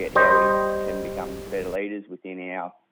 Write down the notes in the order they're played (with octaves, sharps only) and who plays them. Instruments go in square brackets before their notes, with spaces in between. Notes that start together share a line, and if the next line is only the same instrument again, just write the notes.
[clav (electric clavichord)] G3 C5 D#5